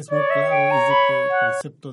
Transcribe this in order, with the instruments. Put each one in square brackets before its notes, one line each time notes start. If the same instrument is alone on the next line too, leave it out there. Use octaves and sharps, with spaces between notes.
[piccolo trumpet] C#5 [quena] D5
[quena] E5
G5
A#5
B5
F#5